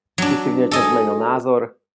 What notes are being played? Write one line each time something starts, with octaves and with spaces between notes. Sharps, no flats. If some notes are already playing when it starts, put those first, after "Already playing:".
F#3 D4
A4 D#5 G#5